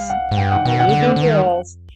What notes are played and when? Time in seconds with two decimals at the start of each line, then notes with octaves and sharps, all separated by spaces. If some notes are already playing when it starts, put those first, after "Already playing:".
Already playing: F5
0.10 F#5
0.31 G#2
0.37 G2 G5
0.52 F#5
0.65 B2 F#5
0.80 F#5
0.89 C#3
0.94 D3
1.16 D3
1.22 D#3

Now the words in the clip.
mm-hmm. and then you do mm-hmm. this.